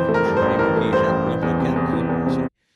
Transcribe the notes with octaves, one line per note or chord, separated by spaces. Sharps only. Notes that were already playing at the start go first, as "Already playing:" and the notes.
Already playing: F2 E3 C5
A3
A#4
G2
C5
A1
E3 A#4
A3
G2 C5
A1
E3
E2
C3
E2
E3
E2
C3